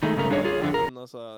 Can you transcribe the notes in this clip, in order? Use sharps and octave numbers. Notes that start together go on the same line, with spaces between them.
D#3 G#3 A3
G2 C#3 A3 A#4
G2 D4 G#4 C#5
F4 G#4
F2 D3
A#4